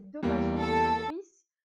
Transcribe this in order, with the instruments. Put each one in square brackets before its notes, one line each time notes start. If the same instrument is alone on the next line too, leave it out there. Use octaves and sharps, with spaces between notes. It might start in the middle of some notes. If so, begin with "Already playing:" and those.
[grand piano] E2 G3 A#3
[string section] A4